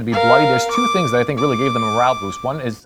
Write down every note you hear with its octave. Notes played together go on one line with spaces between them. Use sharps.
A#4 F5
D6
D6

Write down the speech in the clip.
to be bloody. There's two things that I think really gave them a morale boost. One is,